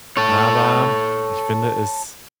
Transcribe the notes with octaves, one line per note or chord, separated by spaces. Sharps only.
A4 C#5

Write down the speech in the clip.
aber ich finde es